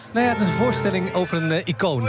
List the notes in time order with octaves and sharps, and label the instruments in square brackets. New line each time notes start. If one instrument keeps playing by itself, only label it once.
[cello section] F#2 C3 F#3 G#3 A4 A#4